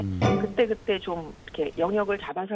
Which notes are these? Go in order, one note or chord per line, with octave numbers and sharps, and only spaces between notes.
C#2 G2 D3 F#5 D6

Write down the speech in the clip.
음. 그때 그때 좀 이렇게 영역을 잡아서